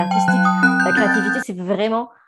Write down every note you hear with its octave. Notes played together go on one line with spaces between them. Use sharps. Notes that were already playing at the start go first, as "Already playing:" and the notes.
Already playing: F#3 A5
G5
F#3 F#6
D#6
C4 F#6
G6
C4 A6
G6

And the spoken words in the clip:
artistique. La créativité, c'est vraiment